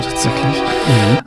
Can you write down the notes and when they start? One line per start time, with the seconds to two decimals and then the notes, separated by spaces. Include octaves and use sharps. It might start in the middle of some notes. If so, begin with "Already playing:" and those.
Already playing: E4 G4 B4 D#5 G5
0.22 C#4
0.55 F#4
0.87 A#4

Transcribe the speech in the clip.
Tatsächlich. Mhm.